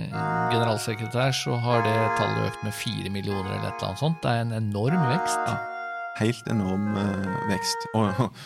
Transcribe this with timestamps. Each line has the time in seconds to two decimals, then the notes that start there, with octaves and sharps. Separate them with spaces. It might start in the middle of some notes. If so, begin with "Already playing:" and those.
0.11 A#3 D#4 F#4 F5
0.91 F#5
1.17 F#5
1.43 F#5
1.69 A#3 F4 G#4 G#5
2.10 G#5
3.29 A#3 F4 G#4 G#5
3.43 F#5
3.55 G#5
4.87 A#3 D#4 F#4 F5
5.00 D#5
5.11 F5
6.46 C#4 G#4
6.86 C5
6.94 A#4
7.03 C5
7.26 A#4
8.05 C#4 C5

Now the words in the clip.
generalsekretær, så har det tallet økt med fire millioner eller et eller annet sånt. Det er en enorm vekst. Ja. Helt enorm eh, vekst. Og,